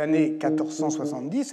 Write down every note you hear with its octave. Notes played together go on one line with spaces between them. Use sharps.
D#3
D#3
D#3
D3